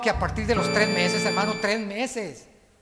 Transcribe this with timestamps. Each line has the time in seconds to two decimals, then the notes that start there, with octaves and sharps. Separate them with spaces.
0.14 C2 F#2 D#3
0.56 A#2 C#3 F3 A#3 A4 E6 D7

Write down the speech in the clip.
que a partir de los tres meses, hermano, tres meses,